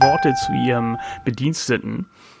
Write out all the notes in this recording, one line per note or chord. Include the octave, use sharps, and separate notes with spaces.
G5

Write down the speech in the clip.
Worte zu ihrem Bediensteten